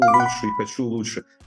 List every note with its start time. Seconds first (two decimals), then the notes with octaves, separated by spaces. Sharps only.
0.02 F5
0.08 D6
0.14 B5
0.20 F#5
0.26 B5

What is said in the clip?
лучше и хочу лучше.